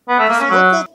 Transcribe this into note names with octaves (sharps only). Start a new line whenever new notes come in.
B3
A3
A#3
C#4
F#3